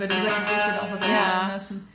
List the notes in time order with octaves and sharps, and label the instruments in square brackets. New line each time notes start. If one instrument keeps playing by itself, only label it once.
[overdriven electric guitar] F#3
G#3
G#3
F#3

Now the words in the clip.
Weil du gesagt hast, du hast dir da auch was einfallen ja, lassen.